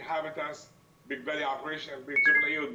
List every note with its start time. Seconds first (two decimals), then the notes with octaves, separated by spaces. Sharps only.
2.16 C#7
2.26 G#6
2.35 C7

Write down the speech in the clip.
habitus, big belly operation, big triple A with